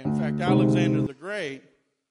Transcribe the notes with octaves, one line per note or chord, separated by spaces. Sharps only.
D2
C3 D#3 G#3